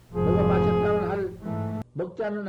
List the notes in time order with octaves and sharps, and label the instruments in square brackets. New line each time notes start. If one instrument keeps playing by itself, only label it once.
[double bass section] F1 G#2 F3 [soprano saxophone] G#4
[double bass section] G#2 E3 A3